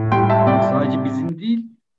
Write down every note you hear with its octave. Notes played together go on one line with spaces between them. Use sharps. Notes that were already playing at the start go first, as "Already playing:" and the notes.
Already playing: A2
G3 G5 C6
E5 A5
C3 D5 G5